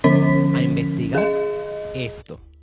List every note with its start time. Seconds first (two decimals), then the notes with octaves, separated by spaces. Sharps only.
0.04 D3 F3 C#4 B6
1.15 G#4 D#5